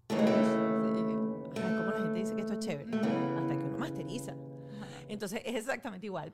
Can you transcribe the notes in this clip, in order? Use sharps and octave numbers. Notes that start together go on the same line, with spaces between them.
D#2 C#3 E3 A3
G#3
A3
A3
A3
D#2 C#3 E3 B3